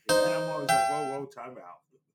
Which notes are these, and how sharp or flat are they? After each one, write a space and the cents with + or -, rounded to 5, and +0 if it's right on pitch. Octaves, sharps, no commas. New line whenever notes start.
D#4 +0 C5 +0
E5 +40 G5 +0